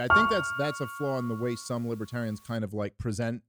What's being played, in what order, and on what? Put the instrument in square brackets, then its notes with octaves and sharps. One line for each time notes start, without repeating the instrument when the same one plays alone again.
[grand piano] C#6 F6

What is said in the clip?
I think that's that's a flaw in the way some libertarians kind of like present